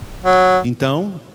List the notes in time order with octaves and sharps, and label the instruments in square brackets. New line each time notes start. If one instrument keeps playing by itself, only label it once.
[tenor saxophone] F#3